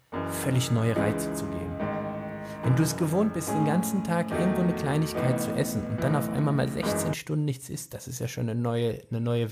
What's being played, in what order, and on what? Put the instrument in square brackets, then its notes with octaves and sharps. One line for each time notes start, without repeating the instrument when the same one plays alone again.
[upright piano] F#1 F#2 E3
C#2 C#3 E3 G#3 D#4
A1 G#2 D#3
F#1 F#2 E3
A2 G#3 C#4 G#4
E2 D#3 F#3 A3 D#4
A1 A2 E3 B3 D#4
B1 A2 E3
G#1 F#2 E3 G#3 D#4